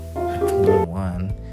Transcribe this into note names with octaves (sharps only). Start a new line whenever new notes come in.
F4
G4
A4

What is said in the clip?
at 21,